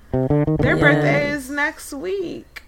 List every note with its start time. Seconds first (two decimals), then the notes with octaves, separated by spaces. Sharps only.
0.14 C3
0.30 D3
0.47 D#3
0.59 D3
0.65 D#3
0.81 D3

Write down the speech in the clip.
Their birthday is next week.